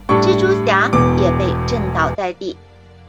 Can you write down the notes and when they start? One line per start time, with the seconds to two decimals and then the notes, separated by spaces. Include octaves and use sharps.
0.09 A2 G3 D4 C#6
0.93 E1 E2 B2 D6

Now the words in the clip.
蜘蛛侠也被震倒在地。